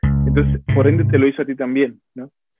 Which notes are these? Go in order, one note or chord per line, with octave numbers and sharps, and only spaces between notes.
C#2
G#2 C3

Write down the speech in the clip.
entonces, por ende, te lo hizo a ti también, ¿no?